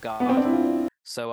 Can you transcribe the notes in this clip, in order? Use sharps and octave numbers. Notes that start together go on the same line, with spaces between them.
B3
C4
D4
E4
F4